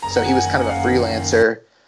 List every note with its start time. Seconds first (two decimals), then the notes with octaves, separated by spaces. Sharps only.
0.02 F#1 A#5
0.16 D#3 F#5
0.25 G#5
0.36 F#1
0.46 F#5
0.53 F#2
0.61 F#5
0.68 F#1 F5
0.85 D#3
1.02 F#1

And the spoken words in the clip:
So he was kind of a freelancer,